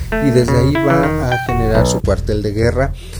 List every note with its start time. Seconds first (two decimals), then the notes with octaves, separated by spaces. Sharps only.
0.12 A3
0.48 C#3
0.75 E4
0.90 E3
1.03 D#3
1.32 G5
1.49 F#4
1.75 B1